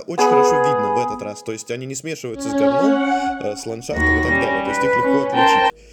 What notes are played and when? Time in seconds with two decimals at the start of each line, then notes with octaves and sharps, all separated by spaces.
0.18 B3 G#4 B5
2.32 C#4
2.80 F#5
3.92 D#2 F#4 A#6
4.28 G3 C#4
4.66 B4
5.01 C#4
5.33 A#4 C5 G5 A5